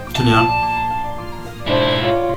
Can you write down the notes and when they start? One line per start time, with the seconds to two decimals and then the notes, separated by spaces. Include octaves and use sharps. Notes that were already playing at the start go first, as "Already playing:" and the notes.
0.16 A5
1.67 G#2 D4 E4 C5
2.01 F4 C#5